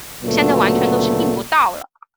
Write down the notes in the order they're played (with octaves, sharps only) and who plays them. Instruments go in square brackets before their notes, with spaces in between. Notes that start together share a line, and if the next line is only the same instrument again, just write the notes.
[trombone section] D2 A#2 C#3 F#3 A3 B3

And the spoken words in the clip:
现在完全都是订不到了。